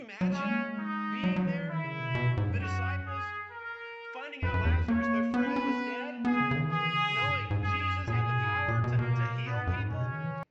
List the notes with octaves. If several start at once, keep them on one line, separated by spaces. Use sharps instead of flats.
F#3
G#3 C#4
A#3
G#3
D#4
F#3
F#3
E3
D#3 E4
C#3
B2
B2
G#2
F#2
F#4
G#4
A#4
F#2 B4
F#2
E2
A#3 C#5
B3 B4
C#4
C#4
B3
A#3
B3 G#4
C#3
C#3
D#3
E3 G#4
C#3
B2
G#2
F#2
G#2
G#2
F#2 G#4
A#2 G#4
B2
G#2
F#2
A#2
B2
B2 A#3
A#2
B2
A#2 B3
G#2
F#2
G#2
B2 C#4
C#3
D#3
E3